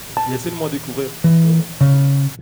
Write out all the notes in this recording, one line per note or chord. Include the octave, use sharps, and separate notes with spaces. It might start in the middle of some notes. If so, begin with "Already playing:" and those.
A5
E3
C#3